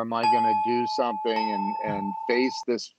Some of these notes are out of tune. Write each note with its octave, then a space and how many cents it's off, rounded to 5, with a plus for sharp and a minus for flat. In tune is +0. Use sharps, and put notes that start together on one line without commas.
A5 -40
A5 +25